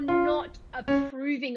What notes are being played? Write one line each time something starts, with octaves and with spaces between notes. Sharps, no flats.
F4
C#4